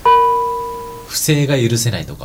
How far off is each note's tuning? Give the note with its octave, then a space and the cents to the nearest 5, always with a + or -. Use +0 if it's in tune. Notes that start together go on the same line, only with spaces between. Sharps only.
A#4 -5 B5 +0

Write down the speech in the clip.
不正が許せないとか？